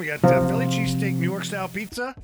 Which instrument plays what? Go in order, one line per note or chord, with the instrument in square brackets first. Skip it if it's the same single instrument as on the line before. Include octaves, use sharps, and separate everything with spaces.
[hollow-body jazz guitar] C3 F3